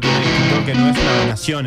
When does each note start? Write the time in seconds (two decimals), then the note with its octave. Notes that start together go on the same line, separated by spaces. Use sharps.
0.03 A2 F#4 B4 A#5
0.23 G#2 E3 C4 D#4 E4
0.74 B3
0.96 F#3 A#3 D#4 F#4 B4 C#5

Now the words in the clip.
tiene distinto que no es una donación,